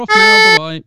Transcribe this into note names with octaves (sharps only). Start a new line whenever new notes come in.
A4